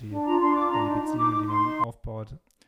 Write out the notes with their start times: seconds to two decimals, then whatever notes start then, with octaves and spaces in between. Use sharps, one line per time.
0.09 D4
0.25 F4 A#5
0.40 D4 C6
0.55 F4 D6
0.71 D4 A#5
0.86 D#4
1.02 D#4
1.16 D#4 D6
1.32 D#4
1.47 D#4 C6
1.62 D#4